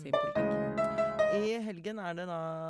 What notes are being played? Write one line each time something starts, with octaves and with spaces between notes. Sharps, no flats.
D5
D2 C#3 E3 G#3 D#5
E5
E5
D#5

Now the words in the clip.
sin politikk. Mm. I helgen er det da